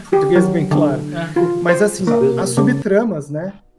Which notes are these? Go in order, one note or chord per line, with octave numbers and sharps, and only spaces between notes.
G4
F#3
D3
F4
C5
A#3
C#3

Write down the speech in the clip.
Português bem claro. É. Mas assim, as subtramas, né?